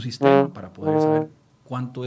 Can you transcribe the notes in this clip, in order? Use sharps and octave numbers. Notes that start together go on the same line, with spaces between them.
C#3
D#3